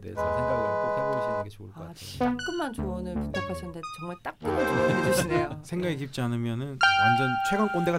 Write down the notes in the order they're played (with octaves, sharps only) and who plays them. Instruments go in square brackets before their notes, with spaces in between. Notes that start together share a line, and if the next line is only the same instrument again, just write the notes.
[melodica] G#3 B4
[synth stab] B3
F#6
D2
D2
C#5
D#6
[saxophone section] D#2
[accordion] C5
[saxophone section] F4
[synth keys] G5 F6